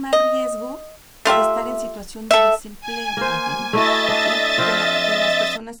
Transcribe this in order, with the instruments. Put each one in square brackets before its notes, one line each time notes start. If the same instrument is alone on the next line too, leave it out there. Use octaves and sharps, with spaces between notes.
[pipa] D#5
A3 F4 G4 E5
A4 E5
[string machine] G#5
[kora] A#3 C5
[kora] A3 E4 F#4 [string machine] D#5 E5 A6
[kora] D4
F3 C4 F4